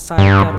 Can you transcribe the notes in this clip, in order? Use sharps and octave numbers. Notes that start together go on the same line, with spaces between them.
G2